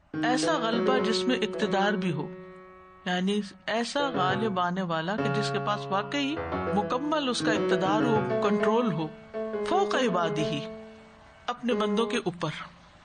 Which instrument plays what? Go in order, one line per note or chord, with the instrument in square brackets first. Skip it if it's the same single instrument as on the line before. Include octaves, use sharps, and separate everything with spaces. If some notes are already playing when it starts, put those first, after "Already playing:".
[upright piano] D#3
E3
F#3
G#3
F#3
E3
F#3
E3
C#3
B2
C#3
E2
F#2
E3
E3
D#3
E3
F#3
E3
D#3
C#3
B2
A3
G#3
A3
A3
G#3
G#3
B3
A3
G#3
A3
G#3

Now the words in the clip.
ایسا غلبہ جس میں اقتدار بھی ہو۔ یعنی ایسا غالب آنے والا کہ جس کے پاس واقعی مکمل اس کا اقتدار ہو، کنٹرول ہو۔ فوق عبادی ہی، اپنے بندوں کے اوپر۔